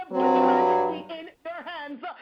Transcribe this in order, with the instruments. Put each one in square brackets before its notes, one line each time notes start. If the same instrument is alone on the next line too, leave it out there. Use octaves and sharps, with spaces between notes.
[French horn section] G2 F#3 C4